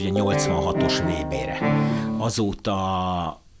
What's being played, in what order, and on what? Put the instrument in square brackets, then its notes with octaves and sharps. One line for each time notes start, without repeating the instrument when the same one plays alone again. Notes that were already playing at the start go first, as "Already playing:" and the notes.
Already playing: [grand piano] G3
C4
[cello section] D3
[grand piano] G3
[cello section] C3 [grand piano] D#3
[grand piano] D#3
C4
[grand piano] A2 [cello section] D3
[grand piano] A2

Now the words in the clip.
ugye 86-os VB-re. Azóta